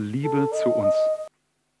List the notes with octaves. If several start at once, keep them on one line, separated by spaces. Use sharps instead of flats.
A4
D#5
D#5